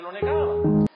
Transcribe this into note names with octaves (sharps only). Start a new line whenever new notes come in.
E2 G#4
D#3 G#3 D#4